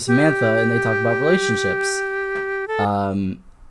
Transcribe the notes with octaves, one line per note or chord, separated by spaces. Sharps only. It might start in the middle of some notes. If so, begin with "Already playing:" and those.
G4
A4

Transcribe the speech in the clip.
Samantha, and they talk about relationships. Um,